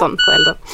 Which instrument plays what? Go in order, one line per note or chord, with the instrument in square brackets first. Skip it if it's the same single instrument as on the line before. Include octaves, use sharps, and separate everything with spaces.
[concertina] F#6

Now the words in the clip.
sån på elden.